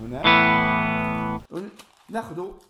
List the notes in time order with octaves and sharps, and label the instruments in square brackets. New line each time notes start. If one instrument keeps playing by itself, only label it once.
[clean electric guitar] A2 E3 B3